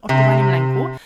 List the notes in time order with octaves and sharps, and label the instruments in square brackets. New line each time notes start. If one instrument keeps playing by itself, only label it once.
[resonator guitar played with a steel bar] C3